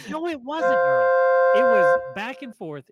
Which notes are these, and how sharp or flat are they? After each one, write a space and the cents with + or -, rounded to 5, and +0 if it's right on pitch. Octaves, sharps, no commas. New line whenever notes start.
C5 +0 F5 +0